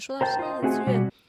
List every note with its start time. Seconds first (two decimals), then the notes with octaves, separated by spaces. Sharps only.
0.21 A#4 C5 G5 A5
0.39 F4 D#5
0.63 A3 C4 F#4 G#4 G#5
0.87 B2 G3 F#4